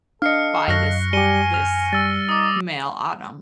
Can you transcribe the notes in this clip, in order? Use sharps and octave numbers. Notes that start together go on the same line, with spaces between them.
D4 A4 D#5 F5 F6 C7 C#7
F#2 C#6 F6 F#6 A#6
G3 G4 G#5 C#7 D#7 G7
F6
G3 E6 A6
D#4 D6 D#6